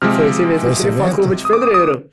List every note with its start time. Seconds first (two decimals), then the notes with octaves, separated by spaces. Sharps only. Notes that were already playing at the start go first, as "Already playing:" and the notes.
0.02 C3 F3 G#3 F6
1.45 D#6
1.53 D6
1.62 D#6
1.74 D#6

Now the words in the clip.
Foi esse evento Foi que eu tirei foto com o Luva de Pedreiro.